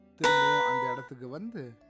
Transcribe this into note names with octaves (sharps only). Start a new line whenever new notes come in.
B4 A#5